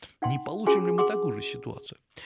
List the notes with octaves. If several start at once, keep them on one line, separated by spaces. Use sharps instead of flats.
D#4 F#5 G5 C6
C#4 F4 F#4 G#4 G#5 C6
G#4 F#5 C6 D6